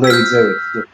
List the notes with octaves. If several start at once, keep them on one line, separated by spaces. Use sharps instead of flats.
E6 F6 G6 B6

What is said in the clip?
Levi Zevet do